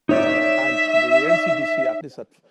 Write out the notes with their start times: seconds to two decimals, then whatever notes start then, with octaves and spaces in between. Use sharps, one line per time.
0.09 D#4 C#5 D5 E5